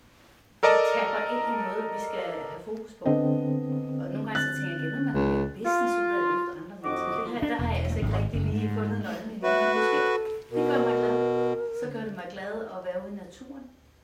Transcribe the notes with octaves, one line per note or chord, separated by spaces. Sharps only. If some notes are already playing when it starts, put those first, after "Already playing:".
A4 A#4 D5 D#5 A5 A#5
D3 B3 C4 D4 D#5
F#6 A6
C#2
F4
F2 F#4 D#5 D6
D4
E1
G#1
F#1
G#2
F#4 B4 E5
A4
B2 A#4